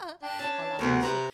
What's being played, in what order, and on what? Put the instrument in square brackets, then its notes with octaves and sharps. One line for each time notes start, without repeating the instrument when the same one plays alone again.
[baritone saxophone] D4 [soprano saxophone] G5
[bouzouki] C#4 C#5 [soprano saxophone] A5
[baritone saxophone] D2 [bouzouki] C3 B3 A#4
[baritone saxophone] C3 [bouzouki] B4 [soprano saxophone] A#5